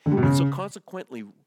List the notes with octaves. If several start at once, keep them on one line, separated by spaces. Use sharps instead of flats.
D3
G3
B2
C#3